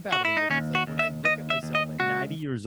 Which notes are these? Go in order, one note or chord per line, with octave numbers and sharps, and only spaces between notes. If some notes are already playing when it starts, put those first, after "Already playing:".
F#4
E4
D#4
D#2 C#4
F#4
D#2
E5
D#2 D#5
E5
D#2
D#5
C#2 F#4